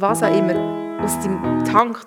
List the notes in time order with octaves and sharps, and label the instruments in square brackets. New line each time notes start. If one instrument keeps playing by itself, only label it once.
[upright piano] E3
[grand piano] E4
[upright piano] G#3
E2
[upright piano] B2 [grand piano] D#4